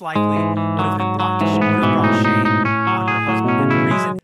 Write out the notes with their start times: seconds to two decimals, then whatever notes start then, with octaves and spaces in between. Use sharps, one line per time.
0.16 G#2 G#3
0.36 E3
0.57 E3
0.79 F#3
1.00 F#3
1.20 F#3
1.41 G#2 E3
1.53 G#2
1.61 A2 B3
1.82 B2 E3
2.03 A2 D#4
2.25 D#4
2.45 D#4
2.65 C#4
2.87 F#3
3.08 G#4
3.28 A2 F#3
3.44 B2 C#4
3.59 C#3
3.70 E3 E4
3.91 F#3 G#3